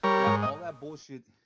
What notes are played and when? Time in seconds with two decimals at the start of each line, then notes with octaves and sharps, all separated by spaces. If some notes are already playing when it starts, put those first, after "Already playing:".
0.04 G3 A#4 C#5
0.26 G#2
0.43 D#5